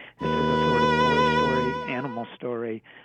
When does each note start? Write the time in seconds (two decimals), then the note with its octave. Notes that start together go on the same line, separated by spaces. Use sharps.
0.21 D#2 B4